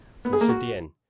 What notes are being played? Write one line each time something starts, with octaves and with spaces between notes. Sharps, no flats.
B3
G#4
A#3
F#4